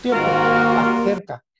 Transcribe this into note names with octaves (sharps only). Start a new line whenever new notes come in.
G#2 D#3 G3 A#3 F4 F#4 A#4